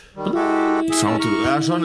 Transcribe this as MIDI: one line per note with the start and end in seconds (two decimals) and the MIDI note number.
0.16 0.31 51
0.16 0.31 55
0.35 0.80 56
0.35 0.80 66
0.35 0.80 67
0.35 0.80 69
0.90 1.02 68
0.90 1.02 76
1.07 1.16 43
1.07 1.16 56
1.07 1.16 61
1.07 1.16 81
1.07 1.16 88
1.20 1.47 82
1.20 1.47 85
1.20 1.47 89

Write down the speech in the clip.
Playlist. Sound to, ja, schon.